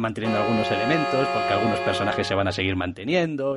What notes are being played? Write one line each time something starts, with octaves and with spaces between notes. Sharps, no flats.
F#3 F4 G#4